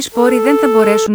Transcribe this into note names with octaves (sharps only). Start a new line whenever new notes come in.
A4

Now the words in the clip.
σπόροι δεν θα μπορέσουν